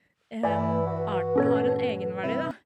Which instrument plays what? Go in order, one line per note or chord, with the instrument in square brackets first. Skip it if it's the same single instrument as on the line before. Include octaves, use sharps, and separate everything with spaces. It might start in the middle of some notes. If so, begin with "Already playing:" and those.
[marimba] G2 E3 [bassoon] E4 [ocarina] B4 [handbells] D5 G#5
[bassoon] F#4
[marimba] A#2 [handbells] C#4 A4 C#5
[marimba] A3
[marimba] C3 G3 [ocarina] C4 [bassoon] E4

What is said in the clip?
em, arten har en egenverdi, da.